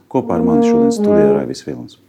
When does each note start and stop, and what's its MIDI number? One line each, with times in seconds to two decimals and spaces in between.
0.25 0.90 58
0.97 1.35 56